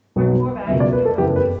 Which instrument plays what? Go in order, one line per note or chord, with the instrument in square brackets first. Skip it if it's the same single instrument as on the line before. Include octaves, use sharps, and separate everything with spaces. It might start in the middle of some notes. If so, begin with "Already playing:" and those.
[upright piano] B1 B2 F#3
C#2 B2 F#3 E5
D5
B4
A4
F#1 F#2 E3 B3 G4
B4